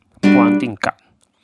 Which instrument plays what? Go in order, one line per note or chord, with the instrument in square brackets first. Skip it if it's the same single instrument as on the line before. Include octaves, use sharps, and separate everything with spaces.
[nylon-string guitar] G3 D4 F#4